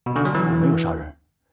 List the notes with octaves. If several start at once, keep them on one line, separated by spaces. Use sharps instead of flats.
B2
D3
F#3
E3